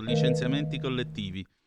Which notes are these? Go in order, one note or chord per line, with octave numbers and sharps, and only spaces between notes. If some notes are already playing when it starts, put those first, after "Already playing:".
D#3 A3 A#4 B4 F5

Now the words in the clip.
licenziamenti collettivi.